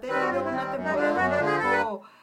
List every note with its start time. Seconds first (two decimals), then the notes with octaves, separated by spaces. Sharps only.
0.08 D#3 G3 C4 B4
0.21 F#4
0.30 G2 F4
0.45 E4
0.52 D#3 G3 C4
0.73 F#2
0.84 D#4
0.95 D3 F3 D4
1.16 F#2 F#4
1.30 D4
1.38 D3 F3
1.46 G#4
1.59 G2 A4
1.72 B4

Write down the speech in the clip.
tenido una temporada un poco